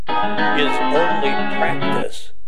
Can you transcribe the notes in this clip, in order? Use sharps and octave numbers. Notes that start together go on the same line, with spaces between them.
B3 D#4 G#4
G#3
B3 D#4 G#4
C4
D#4 F#4 A4
C4
D#4 F#4 A4
G#3
C#4 F#4
G#3
C#4 F#4
C#3
F#3 A3 C#4 E4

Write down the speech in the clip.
is only practice